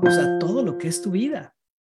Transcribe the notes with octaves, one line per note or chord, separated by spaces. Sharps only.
F3 F5 G6